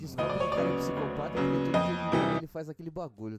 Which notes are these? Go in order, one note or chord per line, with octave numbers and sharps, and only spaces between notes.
D2 D#5
D5
C#5
D5
C#3 F#3 B3
D2
C#3 F#3 B3
F2 D#5
C3 E3 G3